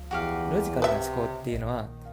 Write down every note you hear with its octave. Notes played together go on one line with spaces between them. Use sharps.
E2 F#4 G4 F5
C3 B4 E5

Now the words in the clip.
ロジカルな思考っていうのは